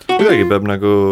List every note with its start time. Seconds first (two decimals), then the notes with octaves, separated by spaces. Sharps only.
0.09 F#4
0.19 A3
0.29 F4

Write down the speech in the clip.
kuidagi peab nagu